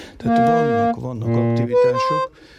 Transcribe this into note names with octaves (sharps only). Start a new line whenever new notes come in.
A#3
A#2
B4
C5